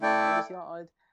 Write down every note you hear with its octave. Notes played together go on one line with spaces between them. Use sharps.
A3 E4 A4 D5 G5